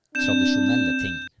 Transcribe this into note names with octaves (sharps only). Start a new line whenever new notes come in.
C4 D4 G6 E7